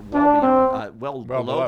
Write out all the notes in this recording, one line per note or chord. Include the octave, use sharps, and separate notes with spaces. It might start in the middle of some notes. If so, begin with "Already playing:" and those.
D4
C4